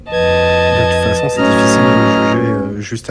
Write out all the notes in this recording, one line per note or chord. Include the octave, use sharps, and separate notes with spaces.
F2 B4 D#5 A5 G#6
A2 F#3 C#4 D#5 A#5 F6